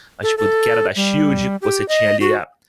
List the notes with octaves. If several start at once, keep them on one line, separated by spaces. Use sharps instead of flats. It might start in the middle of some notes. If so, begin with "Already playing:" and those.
A4
A4
G3
G4
D#5
F#4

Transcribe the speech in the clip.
Mas tipo, que era da Shield, você tinha ali a.